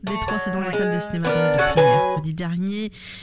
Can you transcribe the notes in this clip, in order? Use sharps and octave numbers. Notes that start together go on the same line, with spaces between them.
A3
F#3
G#3
B3 D4 A#4
D3 C#4 F#4 F#5
F#3 B4 G#5